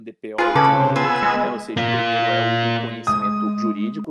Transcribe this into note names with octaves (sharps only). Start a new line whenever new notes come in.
F4 G#4 B4
C#3 A4 B4 D6
C3
B3 F4 G#5 E6
G#3
A#3 F4
G#3 D#6